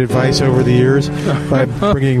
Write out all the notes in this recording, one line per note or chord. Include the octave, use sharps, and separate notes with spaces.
D3 F3 F#3 C4 F#4 G#4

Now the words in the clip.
advice over the years by bringing